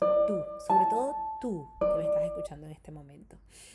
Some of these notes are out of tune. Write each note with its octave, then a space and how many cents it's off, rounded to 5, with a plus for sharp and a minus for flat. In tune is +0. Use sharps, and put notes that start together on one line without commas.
D5 +30
A5 -10
D5 +25